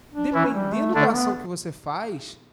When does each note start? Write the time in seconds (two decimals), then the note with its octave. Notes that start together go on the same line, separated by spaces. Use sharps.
0.13 D4
0.33 E3 C#4 E4
0.54 G3
0.74 A3
0.94 D3 A3 D4
1.15 B3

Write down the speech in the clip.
dependendo da ação que você faz,